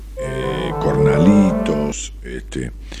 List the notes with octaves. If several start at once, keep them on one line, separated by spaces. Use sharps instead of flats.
C3 C5
D3 B4
E3
D3 A4
D3
F#3 A4
D5
G3 C5
A3